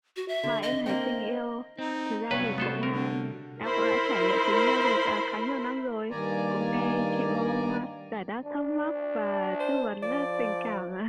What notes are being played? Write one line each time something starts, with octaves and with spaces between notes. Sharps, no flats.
F#4
E5
D3
D#5
A#3 C4 D#5
C4 D#4
G2 C3 F#3 G3 B4 C#5 F5
A3 B3 F#4 A4 C5
D3 A#4
E4 A#4 C5 B5 C6
G2 D#3 A#3 D5 G#5 A#5
D4
C5
F3 D5